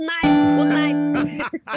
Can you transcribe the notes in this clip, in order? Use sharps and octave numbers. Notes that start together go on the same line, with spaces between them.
E3 D4 G5